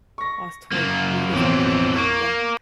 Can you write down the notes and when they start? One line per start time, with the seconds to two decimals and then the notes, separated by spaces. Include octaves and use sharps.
0.18 C#6 A#6
0.72 F#2 A#3
1.33 A1 F2 B2 E3 C4
1.96 A#3 C#6